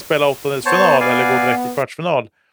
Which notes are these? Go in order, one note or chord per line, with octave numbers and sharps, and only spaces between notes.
B3 C5 C#5 A5
D5 F5 G#5